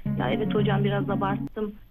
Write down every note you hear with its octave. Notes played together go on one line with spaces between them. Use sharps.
C#2 C#3 G#3
C#4
A#3
F#3
C#2 C#3 G#3
C#4
C#2 C#3 A#3
C#4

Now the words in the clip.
ya evet hocam biraz abarttım